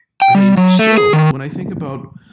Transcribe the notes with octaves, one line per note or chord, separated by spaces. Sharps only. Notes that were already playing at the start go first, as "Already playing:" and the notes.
G5
G3
F#3
A3
G#4
D#3